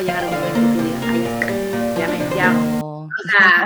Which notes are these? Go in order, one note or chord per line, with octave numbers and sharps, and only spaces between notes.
F3 F5
G5
D5
D3 F5
C5
A#3 C5
C3
A#3 A#4
A#2
G3
A#2
F3 F4
D4
C3 D4
C5
A#3 C5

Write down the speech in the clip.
a llegar un momento que digas, ah, ya estoy, ya me, ya,